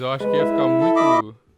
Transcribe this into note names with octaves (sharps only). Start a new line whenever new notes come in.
G#3 B4
E4 E5
A4
D#5 B5 D6